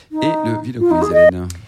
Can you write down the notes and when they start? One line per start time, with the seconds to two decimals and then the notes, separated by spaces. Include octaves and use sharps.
0.12 D#4
0.80 F4
0.91 D#4
1.02 G#4
1.13 D#5